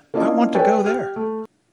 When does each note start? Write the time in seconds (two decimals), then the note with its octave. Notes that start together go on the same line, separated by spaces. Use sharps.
0.14 A#3 C#4 D4 E4 F4 D#5
0.55 A4 B4 C#5 D5 G5 G#5
0.84 G4 F6
1.16 A3